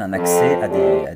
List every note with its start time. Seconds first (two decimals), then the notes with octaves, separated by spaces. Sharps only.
0.14 F2 A4
0.68 F2 A2 C3 G#3 D4 G4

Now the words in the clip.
un accès